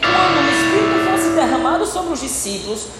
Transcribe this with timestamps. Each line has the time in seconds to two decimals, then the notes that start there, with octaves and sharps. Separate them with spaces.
0.04 E4 C#5 D5 F5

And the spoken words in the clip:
quando o Espírito fosse derramado sobre os discípulos,